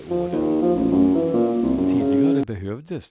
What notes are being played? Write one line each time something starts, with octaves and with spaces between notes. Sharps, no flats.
F3
D#2
F3
A1
F#2
E3
A#2
C2
F#2
C#3